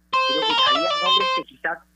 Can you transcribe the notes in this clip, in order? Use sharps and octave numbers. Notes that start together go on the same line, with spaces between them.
C5
A4
A#4
C5
D5
E5
D5
C5
C5